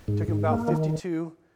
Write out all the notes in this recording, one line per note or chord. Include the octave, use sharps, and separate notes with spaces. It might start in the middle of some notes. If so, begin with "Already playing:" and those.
G#2
G#2
A#3
D#3